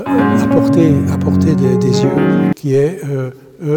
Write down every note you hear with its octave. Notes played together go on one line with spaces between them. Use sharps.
F#2
G#2
A#2 C#4
C#4
C#3
F#2
F#2
F#2
F#3
G#4
C#3
G#3
F#3 C#4
D#3
F#3
A#2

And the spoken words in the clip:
à portée, des, yeux, qui est